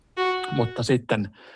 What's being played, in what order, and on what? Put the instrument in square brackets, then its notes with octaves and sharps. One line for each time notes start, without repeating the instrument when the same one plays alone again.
[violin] F#4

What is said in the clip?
mutta sitten,